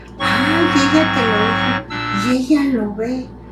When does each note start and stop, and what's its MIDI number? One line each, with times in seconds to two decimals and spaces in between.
0.20 1.77 44
0.20 1.77 54
0.20 1.77 60
0.20 1.77 85
1.90 2.31 46
1.90 2.31 62
1.90 2.31 88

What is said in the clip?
ay, ella te lo dijo, y ella lo ve.